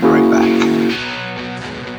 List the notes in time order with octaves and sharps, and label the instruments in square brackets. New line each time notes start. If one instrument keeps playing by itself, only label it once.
[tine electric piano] A#3 C#4 E4 F#4 G#4